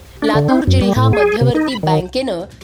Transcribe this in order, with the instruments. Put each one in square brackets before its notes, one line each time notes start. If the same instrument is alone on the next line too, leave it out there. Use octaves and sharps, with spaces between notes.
[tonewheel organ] D4
D3
C4
F#2
G3
A2
G#4
C3
D#4
B5
D#3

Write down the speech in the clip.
लातूर जिल्हा मध्यवर्ती बँकेनं